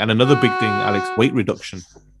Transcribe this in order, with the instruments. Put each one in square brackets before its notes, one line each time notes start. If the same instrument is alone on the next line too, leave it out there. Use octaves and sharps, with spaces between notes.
[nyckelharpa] F#4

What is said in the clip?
And another big thing, Alex, weight reduction.